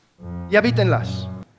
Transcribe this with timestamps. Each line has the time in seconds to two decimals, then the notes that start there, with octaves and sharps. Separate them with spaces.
0.20 F2
0.61 A#2
0.96 F#2